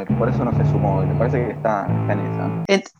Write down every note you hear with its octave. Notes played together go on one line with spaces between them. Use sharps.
D2 C3 G#3 A3
F2 A2 D3
A2 E3